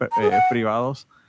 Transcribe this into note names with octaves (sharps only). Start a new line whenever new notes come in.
A#5
G#4
F#5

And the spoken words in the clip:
eh, privados